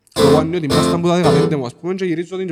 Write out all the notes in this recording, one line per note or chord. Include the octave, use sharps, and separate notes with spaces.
F2 D3 A3 C4 E4
F2 D3 A3 C4 E4
E2 D3 G3